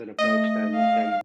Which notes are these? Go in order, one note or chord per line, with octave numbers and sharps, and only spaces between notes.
A3 D#5
F5